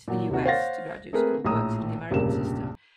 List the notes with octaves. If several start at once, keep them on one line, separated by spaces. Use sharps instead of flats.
A#2 F#3
D#1 C3 D#4 F#4
C5 C#5 F5 F#5 A6 A#6
A3 A#3 C4 G#4 A#4 B4
A#1 A2 A#5 D#6 E6
F1 A#1 G2 C#3 A#3 E7